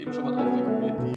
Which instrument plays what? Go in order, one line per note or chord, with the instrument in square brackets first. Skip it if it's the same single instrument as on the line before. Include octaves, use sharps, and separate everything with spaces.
[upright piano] D3 [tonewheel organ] B3
[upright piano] F#3 A3 C#4 E4
[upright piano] D3 [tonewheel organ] A3
[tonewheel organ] B2 [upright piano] F#3 A3